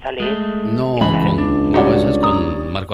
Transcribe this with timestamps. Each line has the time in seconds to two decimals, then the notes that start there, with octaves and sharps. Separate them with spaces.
0.20 G#3 A3
1.01 C#2 E3 G#3 C#4 B5
1.38 D4
1.74 G3 C#4 D#4 F#4 D5 F#5
2.23 A#5 D#6